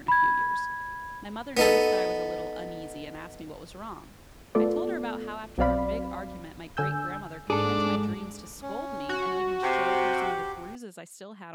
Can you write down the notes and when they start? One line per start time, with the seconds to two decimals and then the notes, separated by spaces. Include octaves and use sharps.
0.08 B5 G#6
1.57 B3 D#4 A4
4.55 A3 B3 F4 A4 D5
5.58 B1 F#3 C4 D5 F5 B5
6.77 D3 G#5 E6 G6
7.50 G#2 D4 G#4 A4
8.62 C#4
9.09 F#4
9.62 C3 G4